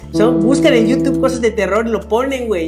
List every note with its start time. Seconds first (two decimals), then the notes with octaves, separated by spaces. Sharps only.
0.15 E3